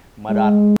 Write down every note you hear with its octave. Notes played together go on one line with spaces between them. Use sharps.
G#3